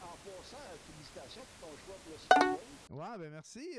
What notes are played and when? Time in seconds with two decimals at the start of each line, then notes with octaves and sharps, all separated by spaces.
2.31 F#5
2.36 D4
2.41 F#4